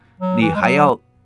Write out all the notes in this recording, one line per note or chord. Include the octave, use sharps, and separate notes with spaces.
F#3
E3
G#3
F#3